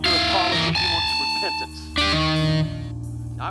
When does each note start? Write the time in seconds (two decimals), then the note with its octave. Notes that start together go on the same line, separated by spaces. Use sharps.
0.05 E4 F5
0.52 E3 A#4
0.75 G#5 A5
1.98 D4 G4
2.12 D#3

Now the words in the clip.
your apology. He wants repentance. I